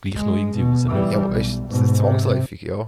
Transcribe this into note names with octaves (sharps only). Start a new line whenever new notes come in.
G#3
B2
E3 G3
B1
G#2 B2
C3